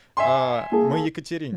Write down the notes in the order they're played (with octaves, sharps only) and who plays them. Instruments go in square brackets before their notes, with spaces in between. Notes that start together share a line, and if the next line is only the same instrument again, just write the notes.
[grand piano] E5 G#5 C6
[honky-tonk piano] A#3 G#4 A5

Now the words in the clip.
э, мы Екатерине.